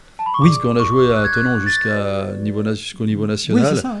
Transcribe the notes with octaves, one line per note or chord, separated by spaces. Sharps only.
A5
B5
C#6
G#4 D5 D6
C#6
F#6
G#6
F#6
A6
F#4 B4 D5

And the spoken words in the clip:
Oui. Parce qu'on a joué à Tonon niveau, jusqu'au niveau national.